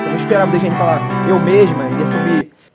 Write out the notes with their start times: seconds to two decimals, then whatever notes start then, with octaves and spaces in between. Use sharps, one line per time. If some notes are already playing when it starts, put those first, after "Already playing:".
Already playing: A3 E4 G4
0.09 D3
0.29 G3 E4 G4
0.50 C2
0.70 B2 D4 F#4
0.90 C2
1.10 G3 C4 E4
1.31 C2
1.51 B2
1.71 C2
1.91 G3 A3 C4
2.11 B3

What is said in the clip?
Que eu não esperava o DGN falar eu mesma, ele ia assumir,